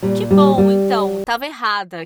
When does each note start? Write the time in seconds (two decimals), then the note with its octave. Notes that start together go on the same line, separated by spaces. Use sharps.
0.03 A#2 G3
0.31 G3
0.58 G3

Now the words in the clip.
Que bom, então, tava errada.